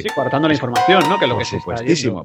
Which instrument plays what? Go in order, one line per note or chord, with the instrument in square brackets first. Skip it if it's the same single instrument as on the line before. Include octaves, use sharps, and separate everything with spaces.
[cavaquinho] A5
C5 F#5 B5
A#5 B5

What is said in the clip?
Sí, cortando la información, ¿no? Que es lo Por que se supuestísimo.